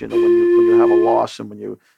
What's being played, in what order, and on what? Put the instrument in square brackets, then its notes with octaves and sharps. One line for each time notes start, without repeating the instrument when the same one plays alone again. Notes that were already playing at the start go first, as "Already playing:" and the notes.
[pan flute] F4